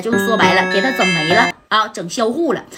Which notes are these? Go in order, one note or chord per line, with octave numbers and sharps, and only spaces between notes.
G3 G#6
F#3 C#7 E7
A6
C7 E7 G7
F3 A6